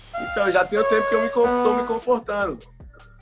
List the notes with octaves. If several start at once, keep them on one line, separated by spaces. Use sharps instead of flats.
F5
C#5
B3